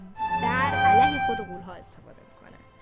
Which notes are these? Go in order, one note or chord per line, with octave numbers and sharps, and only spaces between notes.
G1 F2 C#3 F3 A5
G5